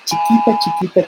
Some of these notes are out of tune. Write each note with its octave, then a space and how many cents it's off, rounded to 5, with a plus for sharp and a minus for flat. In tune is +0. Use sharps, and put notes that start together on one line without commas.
G#5 +0 B5 +20